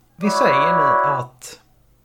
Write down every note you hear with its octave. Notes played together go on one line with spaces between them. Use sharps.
E4 F#4 C#5 D5